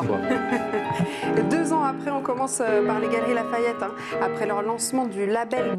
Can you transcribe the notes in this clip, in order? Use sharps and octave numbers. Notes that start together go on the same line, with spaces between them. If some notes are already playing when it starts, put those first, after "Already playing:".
Already playing: C#3 G3 A#3 G5
G5
E5
G5
G#5
E5
G5
G#5
A#5
C#3 E3 G3 A#3 G5
D#3 G#3 B3
D#5
C#5
D#5
D#3 A#3 E5
D#3 G3 B3 D#5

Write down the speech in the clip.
cette fois. Deux ans après, on commence euh, par les Galeries Lafayette, hein, après leur lancement du label